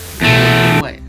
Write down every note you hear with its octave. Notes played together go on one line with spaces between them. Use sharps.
E2 B2 A3